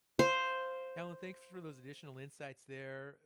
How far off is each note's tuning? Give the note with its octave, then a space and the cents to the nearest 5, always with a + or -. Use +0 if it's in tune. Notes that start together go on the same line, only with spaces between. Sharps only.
C5 +0 F5 +0